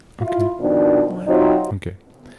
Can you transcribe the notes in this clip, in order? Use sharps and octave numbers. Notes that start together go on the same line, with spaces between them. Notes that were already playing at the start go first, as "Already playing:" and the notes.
E4 F4
F2 B2 D#3 D4
C3 F#3 C4 D#4 F4